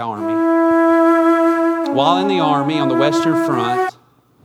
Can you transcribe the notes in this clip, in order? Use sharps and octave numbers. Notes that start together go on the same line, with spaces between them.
E4
C#4
E4
F#4